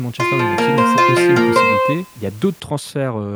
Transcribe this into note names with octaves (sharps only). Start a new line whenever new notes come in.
F4
F3
A#3
C5
F4
F3
A#3
C5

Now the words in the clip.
Manchester United. Donc, c'est aussi une possibilité. Il y a d'autres transferts